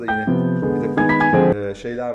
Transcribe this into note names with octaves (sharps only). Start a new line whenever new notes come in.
G5 G6
C3 F3 B3
D3 G#3 B3
D#3 G#3 B3 G#5 G#6
B5 B6
G#5 G#6
D3 F3 G#3 C4